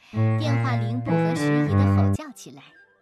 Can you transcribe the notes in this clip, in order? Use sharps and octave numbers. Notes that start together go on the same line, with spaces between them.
A2
A#2
E3
D3
G2